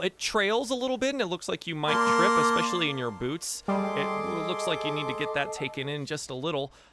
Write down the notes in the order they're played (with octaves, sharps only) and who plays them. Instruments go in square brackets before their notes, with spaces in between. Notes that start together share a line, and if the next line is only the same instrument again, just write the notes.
[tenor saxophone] A#3 [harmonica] D5 A5 C6
[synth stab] G3 [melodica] G#4 C6 D6 [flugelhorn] A4 [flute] D#5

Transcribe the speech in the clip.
It trails a little bit and it looks like you might trip especially in your boots. It looks like you need to get that taken in just a little.